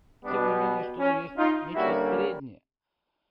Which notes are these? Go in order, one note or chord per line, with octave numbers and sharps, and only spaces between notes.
B2 G3 B3 D4
C#4
D#4 F4
D3 G3 A#3 C#4 E4 F#4